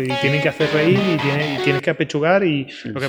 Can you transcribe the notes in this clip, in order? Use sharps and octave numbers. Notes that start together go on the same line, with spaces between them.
C#4
G#3 D4
G4 D#5
F2 C#3
D#5 F5
F#3 F#4